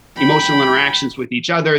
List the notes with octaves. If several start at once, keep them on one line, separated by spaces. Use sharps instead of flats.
G5 B5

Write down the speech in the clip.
emotional interactions with each other.